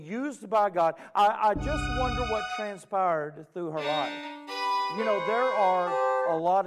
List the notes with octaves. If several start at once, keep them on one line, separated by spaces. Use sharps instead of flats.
G1 C2 D4 F#5 D#6
D4 D#4
G4 B4 B5
G#4 B4 C5 C6 C#6
G4 C5 A5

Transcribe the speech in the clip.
used by God. I, I just wonder what transpired through her life. You know, there are a lot